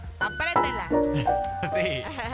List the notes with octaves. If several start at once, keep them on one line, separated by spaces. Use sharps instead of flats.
F#6
G#5 A#5 B5 E6 B6
D4 A#4 C#5 D5 A#5
D5 F#5 G5
D#5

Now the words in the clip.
Aprétela. Sí,